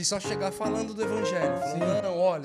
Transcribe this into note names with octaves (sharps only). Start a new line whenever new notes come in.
F#1 G#4
F2 D#3
G#1 A#4
A#4
C5
F#2 F3 C#5
F5
G#1 D#5